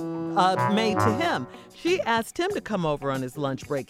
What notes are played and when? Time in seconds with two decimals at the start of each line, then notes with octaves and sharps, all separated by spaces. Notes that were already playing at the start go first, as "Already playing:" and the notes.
Already playing: E3
0.55 B2 F#3
0.95 G#2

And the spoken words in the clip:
uh, made to him. She asked him to come over on his lunch break.